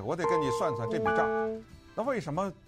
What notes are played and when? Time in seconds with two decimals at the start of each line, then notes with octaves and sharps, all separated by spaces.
0.24 A#4 A5 C6
0.84 A3
1.06 G#5 D6 F#6